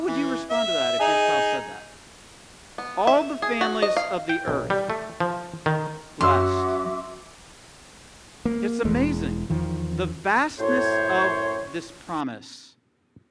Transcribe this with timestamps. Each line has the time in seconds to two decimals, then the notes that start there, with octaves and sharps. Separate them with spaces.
0.08 E3
0.50 E5
1.00 D#4 G#4
2.78 B3
3.07 E5
3.42 G#4
3.61 F#4
3.82 D#5
3.97 F5
4.29 G5
4.48 B1
4.70 G3
4.90 A3
5.20 F3
5.66 D#3
6.21 F#2 F#4 E5 C6 D6 E6
8.45 A#3
8.85 E1 E2 G#3
9.50 E2 D#3 F3
10.59 F#2 A2 C5 C#5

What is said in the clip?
would you respond to that if your spouse said that? All the families of the earth blessed. It's amazing the vastness of this promise